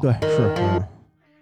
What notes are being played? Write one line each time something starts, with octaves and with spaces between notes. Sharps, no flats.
D#3
F3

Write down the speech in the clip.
对，是，嗯，